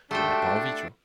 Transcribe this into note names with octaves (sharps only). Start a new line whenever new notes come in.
A3 D4 F#4 G4 A4 C5 G5